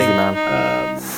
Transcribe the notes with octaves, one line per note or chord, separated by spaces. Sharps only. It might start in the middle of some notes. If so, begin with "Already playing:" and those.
Already playing: D#4
D#4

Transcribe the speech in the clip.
Busy man. Um,